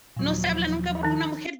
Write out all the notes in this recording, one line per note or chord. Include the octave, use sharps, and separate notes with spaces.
D#2 A#2 F3 F#3
D#3 D#4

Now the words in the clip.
no se habla nunca porque una mujer